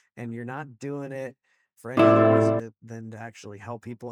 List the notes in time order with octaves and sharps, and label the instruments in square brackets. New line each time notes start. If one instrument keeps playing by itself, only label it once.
[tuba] A2 [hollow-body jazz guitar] C3 E4 [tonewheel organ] C4 F4 [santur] D5